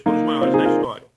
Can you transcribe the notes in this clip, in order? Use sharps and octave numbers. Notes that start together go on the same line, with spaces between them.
A#3 D#4
C4 F4
D#4 G#4
F4 A#4